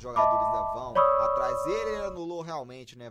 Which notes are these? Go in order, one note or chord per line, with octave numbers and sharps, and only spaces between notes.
D#5 E5 A5 B5 D6
C#5 D5 B5 C#6 D#6 E6